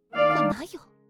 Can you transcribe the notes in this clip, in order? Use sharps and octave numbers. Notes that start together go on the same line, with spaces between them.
D#3 A#3 D4 D5 F5